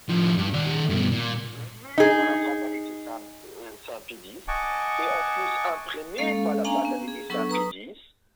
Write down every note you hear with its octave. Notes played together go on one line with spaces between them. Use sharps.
A2 F3
G2
D#3 D5
G2 B2
A#2
D#4 G#4
D#5 F#5 G#5 A5 C#6 D6
G#3 A#3 C#4 A4 F5
A#3 C#4 D4 F5 G#5 A#5
B3
G#4
F#3 B3 D4 A4 C#6 E6
B4 A#5 D#6